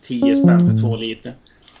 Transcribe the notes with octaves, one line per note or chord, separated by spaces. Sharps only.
C#4
F3
A2